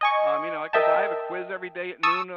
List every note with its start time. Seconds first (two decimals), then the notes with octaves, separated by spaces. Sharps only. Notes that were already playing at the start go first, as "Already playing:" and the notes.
0.01 D#5 G#5 C#6
0.73 A#4 D#5 E5 G5 A5
2.03 A5 C#6 D#6 E6